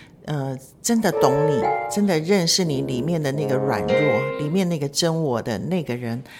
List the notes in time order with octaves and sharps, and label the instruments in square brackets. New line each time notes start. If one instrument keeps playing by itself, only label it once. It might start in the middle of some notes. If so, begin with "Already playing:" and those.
[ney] A4 [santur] A#4 D5 [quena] C#5
[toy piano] F#4 G5 G#5 [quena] F5 [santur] C6
[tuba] C#2
G#2
[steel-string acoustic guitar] C4 A#4 C5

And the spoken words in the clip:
呃，真的懂你，真的认识你里面的那个软弱，里面那个真我的那个人